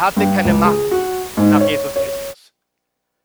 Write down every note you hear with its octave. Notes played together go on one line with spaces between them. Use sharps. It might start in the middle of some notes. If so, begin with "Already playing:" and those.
G2
C#2
G#4
F#4
G#2
C#5
C#5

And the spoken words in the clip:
hatte keine Macht nach Jesus Christus.